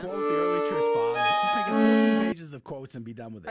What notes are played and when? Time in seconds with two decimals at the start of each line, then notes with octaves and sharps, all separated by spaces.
0.11 D4 A4
0.74 A#4
1.16 D#5 G#5
1.67 A3 C#4